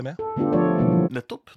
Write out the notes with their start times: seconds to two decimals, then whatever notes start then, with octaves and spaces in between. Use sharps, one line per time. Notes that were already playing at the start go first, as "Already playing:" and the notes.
0.19 A4
0.36 D3 A3 B3 D4 F4 G4
0.53 F3 A3 A4 C#5 D5
0.78 B2 D3 E3 G3 A#3 B3
0.92 F3